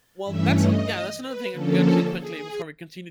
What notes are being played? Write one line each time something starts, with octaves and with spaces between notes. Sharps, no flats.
G2 E3 A3 C#4 E5
D#5
B4
D3 F3 A#3 C#4 A4
G#4